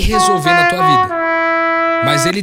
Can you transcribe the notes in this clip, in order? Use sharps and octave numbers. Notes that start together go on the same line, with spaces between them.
F#4
F4
F#4
E4